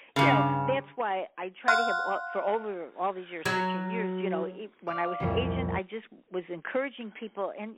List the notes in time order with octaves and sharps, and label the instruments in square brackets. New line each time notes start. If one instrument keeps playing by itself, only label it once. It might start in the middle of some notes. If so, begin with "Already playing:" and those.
[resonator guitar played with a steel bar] G2 C#3
[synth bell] F5 F#5 C6 F6 F#6
[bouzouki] F#3
[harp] D5 F5 D6
C2 F2 A#2 E3 G3